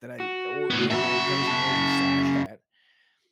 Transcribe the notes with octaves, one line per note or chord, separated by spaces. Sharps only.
F#4
A2 B3
F#2 C#3 E5
C#4 A5